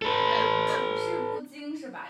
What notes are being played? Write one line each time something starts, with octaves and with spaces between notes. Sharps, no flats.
A4 B4